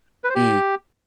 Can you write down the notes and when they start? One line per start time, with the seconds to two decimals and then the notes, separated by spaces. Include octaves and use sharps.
0.24 B4
0.30 C5
0.35 G4